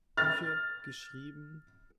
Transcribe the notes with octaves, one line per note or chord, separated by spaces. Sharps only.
F6 A6